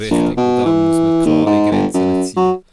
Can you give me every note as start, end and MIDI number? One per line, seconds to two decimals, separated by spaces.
0.11 0.29 34
0.37 0.61 47
0.65 1.23 52
1.25 1.44 39
1.46 1.68 44
1.72 1.86 31
1.94 2.24 42
2.37 2.51 54